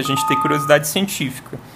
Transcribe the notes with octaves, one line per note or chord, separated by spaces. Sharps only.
D#6
A5
D#6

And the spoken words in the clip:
a gente ter curiosidade científica